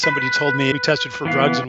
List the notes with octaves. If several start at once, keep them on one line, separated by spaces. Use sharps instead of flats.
B4
E3 B3 F5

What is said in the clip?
somebody told me we tested for drugs and